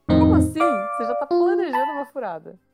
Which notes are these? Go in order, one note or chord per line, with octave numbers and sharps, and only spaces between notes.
F2 A2 D#3 C4 D#4
D5 F5 D6
F4
A5 B5